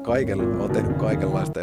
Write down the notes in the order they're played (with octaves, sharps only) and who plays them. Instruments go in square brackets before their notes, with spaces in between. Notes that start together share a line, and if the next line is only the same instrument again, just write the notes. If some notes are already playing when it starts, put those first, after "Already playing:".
Already playing: [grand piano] C#4
G#1
G#1
[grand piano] G#1 [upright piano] A#2
[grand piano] G#1
[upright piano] B2 [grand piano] D#3
[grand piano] F#1
[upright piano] C#3
[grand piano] D#3
[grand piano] F#1 [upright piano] C#3
[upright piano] D#3 [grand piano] E4